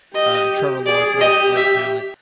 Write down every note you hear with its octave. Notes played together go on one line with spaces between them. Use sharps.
G4 D#5
G#4 D5
G4 D#5
E5